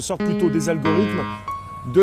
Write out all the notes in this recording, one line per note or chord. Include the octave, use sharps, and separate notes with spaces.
G#3
G#2
C#6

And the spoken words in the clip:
sorte, plutôt des algorithmes, de